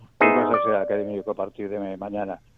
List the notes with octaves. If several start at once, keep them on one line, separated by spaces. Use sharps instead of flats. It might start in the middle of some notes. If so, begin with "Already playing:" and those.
B3 D#4 G#4 C5 E5
D5